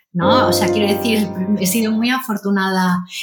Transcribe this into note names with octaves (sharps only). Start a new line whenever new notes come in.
G2 D#3 C4 C5
D#4
F4
F4
G3 G4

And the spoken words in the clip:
¿no? O sea, quiero decir, he sido muy afortunada